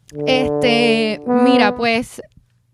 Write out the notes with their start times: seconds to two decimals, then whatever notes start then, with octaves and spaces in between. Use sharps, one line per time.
0.14 D3
1.27 B3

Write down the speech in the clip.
Este, mira, pues